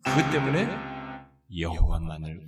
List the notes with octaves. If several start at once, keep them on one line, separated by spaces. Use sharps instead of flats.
C#2 C3 G5 E7